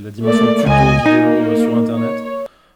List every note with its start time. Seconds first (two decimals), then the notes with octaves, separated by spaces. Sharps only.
0.22 A3 A#3 D5
0.66 C#2 D#5 G#5
1.06 A#3 D#4
1.96 C#5